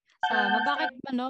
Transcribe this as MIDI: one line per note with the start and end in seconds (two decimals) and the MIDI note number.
0.23 0.89 78
0.23 0.89 81
0.23 0.89 91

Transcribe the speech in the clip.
Tama. mag-start- Bakit ano?